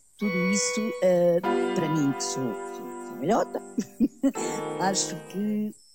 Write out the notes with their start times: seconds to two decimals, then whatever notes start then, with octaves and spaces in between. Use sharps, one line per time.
0.22 B4 C#6
1.43 G3 B3 F4
4.35 D#3 F3 B3 G4 A4 C5 G#5